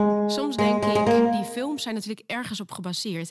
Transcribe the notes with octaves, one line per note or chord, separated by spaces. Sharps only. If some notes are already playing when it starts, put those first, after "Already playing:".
Already playing: G#3
G#3
G#3
G#3
A#3